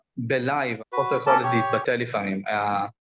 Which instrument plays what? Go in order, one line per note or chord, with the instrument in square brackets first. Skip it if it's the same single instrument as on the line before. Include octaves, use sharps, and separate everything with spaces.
[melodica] F#4 B4
A#3 C#4 A4 A5
G4 C#5